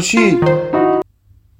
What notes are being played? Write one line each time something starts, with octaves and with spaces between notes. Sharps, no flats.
F4
D#3 C5
D#4 E4 F#4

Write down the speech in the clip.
چی؟